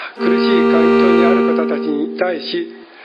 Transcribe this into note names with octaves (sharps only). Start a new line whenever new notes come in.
A#3 G4